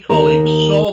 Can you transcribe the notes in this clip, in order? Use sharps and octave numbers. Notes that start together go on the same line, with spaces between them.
D#2 G4 A#4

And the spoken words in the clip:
colleagues saw